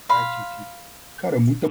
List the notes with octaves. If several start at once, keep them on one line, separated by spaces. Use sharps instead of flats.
F5 B5 C6